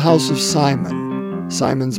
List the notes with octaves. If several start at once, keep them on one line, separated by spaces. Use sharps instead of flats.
C3
G3
F2
F2
C3
G3
F2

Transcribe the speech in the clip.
house of Simon. Simon's